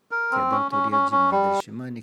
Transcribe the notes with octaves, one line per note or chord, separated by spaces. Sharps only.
A#4
C4
C#4
C#4
C#4
C#4
G3